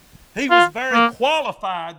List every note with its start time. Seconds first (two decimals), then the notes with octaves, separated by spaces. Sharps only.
0.51 F4
0.93 A#3